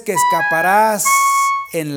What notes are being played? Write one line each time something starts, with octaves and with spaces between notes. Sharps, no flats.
B5
G#5
C#6